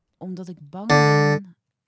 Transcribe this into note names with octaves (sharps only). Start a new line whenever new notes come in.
D3